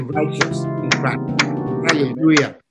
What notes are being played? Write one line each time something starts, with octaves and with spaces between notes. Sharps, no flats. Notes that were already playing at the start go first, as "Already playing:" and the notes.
C#3 E3 G#3 G4
E4
C#3 E3 G#3 F4
E4
D#4
C#3 E3 G3 A#3 B3
C4
C#3 E3 G3 A#3 C#4
D4
D#4
F#4
B2 G3 A#3 G4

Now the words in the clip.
righteous in Christ. Hallelujah.